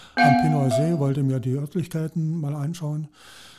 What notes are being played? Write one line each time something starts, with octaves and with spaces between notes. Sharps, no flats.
B3 F5 F#5 G#5
E5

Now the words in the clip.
am Pinoer See, wollte mir die Örtlichkeiten mal anschauen.